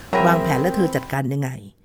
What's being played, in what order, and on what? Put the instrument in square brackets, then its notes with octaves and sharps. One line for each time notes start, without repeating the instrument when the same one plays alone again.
[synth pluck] F#3 [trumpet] C4 [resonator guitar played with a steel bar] G#4 A#4 E5 [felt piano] G5 B5 A#6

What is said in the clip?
วางแผนและเธอจัดการยังไง